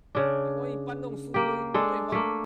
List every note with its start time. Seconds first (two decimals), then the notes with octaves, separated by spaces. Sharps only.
0.15 C#3 D4
1.34 A#3 G4
1.74 G#3 D4 A4
2.12 A3 A#3